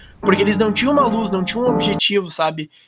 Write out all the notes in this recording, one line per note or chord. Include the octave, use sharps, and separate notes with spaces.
G2 D#3 G#3
F3 G#3 C4
E2 C3 F3 A3 D4